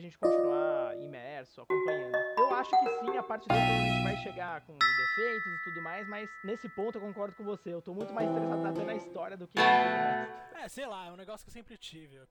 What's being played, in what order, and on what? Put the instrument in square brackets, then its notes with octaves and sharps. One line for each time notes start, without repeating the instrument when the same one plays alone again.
[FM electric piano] F4 D5 D#5
[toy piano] F#4
D#5
D#5
B5
G4
F#5
A#4
G4
[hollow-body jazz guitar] B1 [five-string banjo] F4 [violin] E5 D#7 [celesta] G5
[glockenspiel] E6 A6 B6
[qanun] G3
[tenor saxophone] E3 [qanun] C4
[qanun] F3 C#4
[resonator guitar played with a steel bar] B2 A3 B3